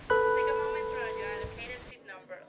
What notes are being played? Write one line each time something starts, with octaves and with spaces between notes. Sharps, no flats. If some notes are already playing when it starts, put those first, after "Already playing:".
A4 B4 B5 F#6